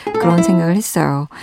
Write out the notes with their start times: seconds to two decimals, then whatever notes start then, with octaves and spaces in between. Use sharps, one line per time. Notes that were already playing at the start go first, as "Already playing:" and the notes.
0.07 G#4
0.14 A4
0.22 A#3
0.30 C5
0.38 E4